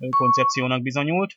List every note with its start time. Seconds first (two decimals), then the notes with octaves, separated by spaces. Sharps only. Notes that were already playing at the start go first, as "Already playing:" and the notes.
0.13 C#6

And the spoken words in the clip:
koncepciónak bizonyult.